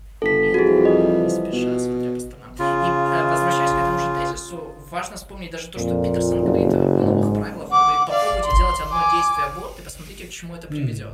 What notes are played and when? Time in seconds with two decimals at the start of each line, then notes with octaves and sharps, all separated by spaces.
0.22 G1 A4 B6
0.54 F2 E3 F3 G3 F#4 G#4
0.85 D#5
1.53 B2
2.59 C#3 F4
5.77 F2 A#2
6.41 F#1
7.00 G#2
7.71 F#5 D6
8.10 D5 F5
8.45 C6
8.92 G#5 D6